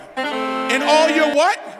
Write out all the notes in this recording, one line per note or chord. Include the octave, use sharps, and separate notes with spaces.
C4
D4
A3 C4
A#3 D4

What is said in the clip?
Ways. In all your what?